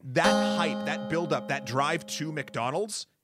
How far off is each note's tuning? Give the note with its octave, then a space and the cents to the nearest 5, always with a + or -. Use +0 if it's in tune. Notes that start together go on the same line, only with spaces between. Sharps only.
G#3 +0 C4 +30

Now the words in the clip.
That hype, that buildup, that drive to McDonald's